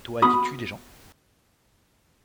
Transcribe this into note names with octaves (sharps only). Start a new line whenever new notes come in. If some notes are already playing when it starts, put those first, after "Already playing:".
B3 F#4 B5 D#6